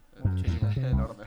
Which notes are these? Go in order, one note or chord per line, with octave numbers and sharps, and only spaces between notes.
F#2
E2
G#2
C3
C2